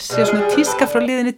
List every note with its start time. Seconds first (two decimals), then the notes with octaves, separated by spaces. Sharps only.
0.10 B2 G3 D#4
0.23 G#3 F4 G#4 D#5
0.35 G3 G#4
0.51 F3 B3 D4
0.66 C4 G4 A4 B4
0.79 D3 A5